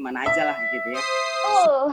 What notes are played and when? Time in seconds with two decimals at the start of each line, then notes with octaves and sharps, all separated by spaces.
0.26 E5
0.93 C5 D#6 C7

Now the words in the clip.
mana aja lah gitu ya uh.